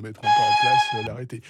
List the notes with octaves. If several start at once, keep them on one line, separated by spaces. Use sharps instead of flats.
G#5